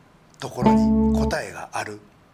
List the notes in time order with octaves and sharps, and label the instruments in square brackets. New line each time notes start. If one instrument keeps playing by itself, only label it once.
[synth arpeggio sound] C#2 A3